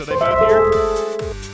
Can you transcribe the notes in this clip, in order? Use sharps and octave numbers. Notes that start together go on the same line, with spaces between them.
C5
E5
E5
A4
G#4